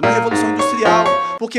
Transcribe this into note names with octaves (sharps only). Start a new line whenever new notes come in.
A#2
G#2
C#5
F3
C#5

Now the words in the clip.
na Revolução Industrial. Porque